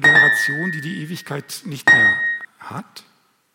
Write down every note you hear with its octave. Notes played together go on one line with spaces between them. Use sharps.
A#6
A6
A#6